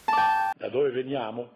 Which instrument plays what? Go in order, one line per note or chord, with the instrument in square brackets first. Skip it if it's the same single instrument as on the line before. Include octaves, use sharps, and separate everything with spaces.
[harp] A5
D6
G5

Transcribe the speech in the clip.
da dove veniamo?